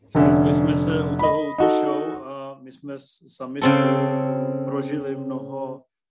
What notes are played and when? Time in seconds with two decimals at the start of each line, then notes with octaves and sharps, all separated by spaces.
0.15 F1 D3 C#4 E5
1.19 D#5 B5
1.58 D#4 F#4 A4
3.61 C#3 C4 A4